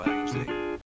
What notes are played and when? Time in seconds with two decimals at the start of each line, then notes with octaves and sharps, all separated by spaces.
0.06 D4 G#4 F5 F#5
0.31 B2 D3 G#4
0.48 D4 F4 G#4